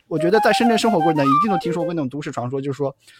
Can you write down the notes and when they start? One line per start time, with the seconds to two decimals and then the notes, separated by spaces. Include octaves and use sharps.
0.18 D#5
0.34 G#5
0.50 G5
0.62 G5
0.66 F5
0.83 F5
0.99 G5
1.16 A#5
1.25 D#6
1.32 D6
1.47 G5
1.64 A#4
1.80 C5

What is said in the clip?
我觉得在深圳生活过的人一定都听说过那种都市传说，就是说